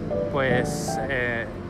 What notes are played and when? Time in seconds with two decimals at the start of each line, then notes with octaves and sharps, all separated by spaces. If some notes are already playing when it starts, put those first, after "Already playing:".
Already playing: G2 E3 A3
0.10 B4 D5
0.49 F#2 C#3 E3 A3 D5 F#5
0.87 E5 G5